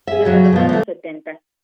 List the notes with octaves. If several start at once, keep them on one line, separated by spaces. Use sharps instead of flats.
G#4 E5
C#3 F#3 F#4
B2 F3
E3 A3